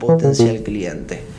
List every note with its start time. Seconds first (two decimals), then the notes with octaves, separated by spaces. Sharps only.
0.09 E3
0.24 C#3
0.39 A#2